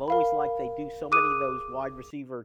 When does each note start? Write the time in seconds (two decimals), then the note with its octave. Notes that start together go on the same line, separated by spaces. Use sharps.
0.08 A#4 F5 B5
1.11 G#4 D6 D#6 F#6 D#7